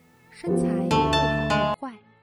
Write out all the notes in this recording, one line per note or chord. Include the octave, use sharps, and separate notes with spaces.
F3 B3 G4
D2 A3
A5
G#3